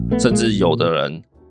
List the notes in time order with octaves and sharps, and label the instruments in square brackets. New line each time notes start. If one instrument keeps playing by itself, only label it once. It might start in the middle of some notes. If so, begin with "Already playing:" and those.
Already playing: [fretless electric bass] A#1
A3 B3
A#2 G#3 A#3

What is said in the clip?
甚至有的人